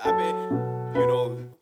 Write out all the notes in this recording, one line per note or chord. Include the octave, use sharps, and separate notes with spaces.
F#3 A4 A5
B2
B2 B4 B5